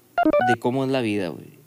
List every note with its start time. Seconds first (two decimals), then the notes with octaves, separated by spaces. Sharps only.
0.18 F5
0.25 D#4
0.33 D5
0.41 F#5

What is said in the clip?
de cómo es la vida, güey.